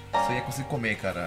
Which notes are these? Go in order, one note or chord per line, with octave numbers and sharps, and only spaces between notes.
G3 A#3 C#4 A#5